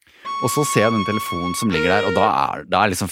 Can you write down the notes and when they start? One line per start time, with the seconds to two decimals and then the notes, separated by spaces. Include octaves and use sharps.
0.26 C#6
1.70 A#4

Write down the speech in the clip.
Og så ser jeg den telefonen som ligger der, og da er, da er liksom